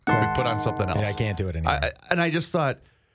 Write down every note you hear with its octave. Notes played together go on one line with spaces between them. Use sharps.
G#2 D#3 F#5 A5 C6